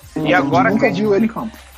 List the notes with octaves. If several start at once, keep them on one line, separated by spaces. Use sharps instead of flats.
D#3
D3
C#3
C3
C#3